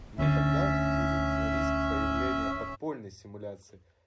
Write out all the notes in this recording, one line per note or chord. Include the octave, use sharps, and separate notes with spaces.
D2 D3 C#4 E5